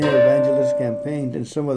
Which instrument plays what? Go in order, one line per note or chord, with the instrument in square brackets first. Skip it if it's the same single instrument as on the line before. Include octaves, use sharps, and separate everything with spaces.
[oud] C4 D4 D#4